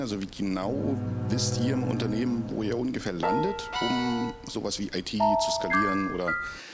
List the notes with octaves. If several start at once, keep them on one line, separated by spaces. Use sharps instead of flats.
G#2 B2
A#4 E5 A5
F#5 B5
E5 A5 A#5
D6 G6 G#6 C7
D#6 F6 B6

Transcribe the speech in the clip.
Also wie genau wisst ihr im Unternehmen, wo ihr ungefähr landet, um sowas wie IT zu skalieren oder